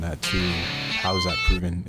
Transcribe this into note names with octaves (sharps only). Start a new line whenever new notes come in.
F3
B1
C#2 G#2
A3
C6
A4